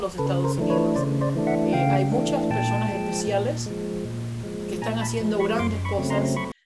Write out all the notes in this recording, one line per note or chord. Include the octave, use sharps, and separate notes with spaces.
C#3 A4 B4
A#4 C5
E3 A3 D4
B4 C#5
C#3 C5 D5
C5 D5
E3 A3 D4
E5 F#5
C#3 F5 G5
E3 A3 D4
A#2 G5 A5
F3 G#3
A#2
F3 G#3
A#2
F3 G#3
A#2 G#5 A#5
A5 B5
F3 G#3
B5 C#6
F#2 C6 D6
B5 C#6
C#3 F#3 A3 C4
A#5 C6
B5 C#6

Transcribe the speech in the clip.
los Estados Unidos, eh, hay muchas personas especiales que están haciendo grandes cosas,